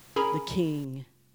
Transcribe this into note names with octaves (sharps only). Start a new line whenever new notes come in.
C#4 G#4 A#4 G#5 A#5 B5